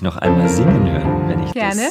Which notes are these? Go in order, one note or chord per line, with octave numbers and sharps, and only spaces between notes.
F2 C#3 F3 A4
A#4
C#2 C3 F3
G2 D3 F3